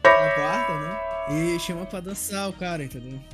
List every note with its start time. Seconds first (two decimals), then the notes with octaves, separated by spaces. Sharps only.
0.05 C#5 E5 B5 D6 G6 A#6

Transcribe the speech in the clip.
a guarda, né? E chama pra dançar o cara, entendeu?